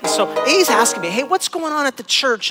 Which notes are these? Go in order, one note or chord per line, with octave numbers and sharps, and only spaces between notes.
D#3 G#3
B4 D#5
D#3 G#3 B3 A#4 C#5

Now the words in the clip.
And so he's asking me, hey, what's going on at the church?